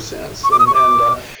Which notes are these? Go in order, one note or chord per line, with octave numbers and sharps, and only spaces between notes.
C#6
D6
D#6
C#6
D6